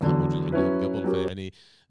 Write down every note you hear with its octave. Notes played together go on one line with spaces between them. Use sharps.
E2 D3 F#3
F#3 C#4 E4 B4
F#3 C#4 G4 A#4